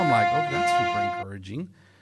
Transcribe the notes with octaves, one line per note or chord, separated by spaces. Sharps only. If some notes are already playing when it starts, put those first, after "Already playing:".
Already playing: F4
F4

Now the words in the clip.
I'm like, oh, that's super encouraging.